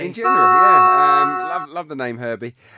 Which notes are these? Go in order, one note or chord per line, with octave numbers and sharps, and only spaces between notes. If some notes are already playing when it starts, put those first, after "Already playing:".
F#4 E6